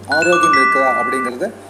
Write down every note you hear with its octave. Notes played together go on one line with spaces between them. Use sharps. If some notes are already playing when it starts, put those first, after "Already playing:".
F#6
E7
D6
D6
B6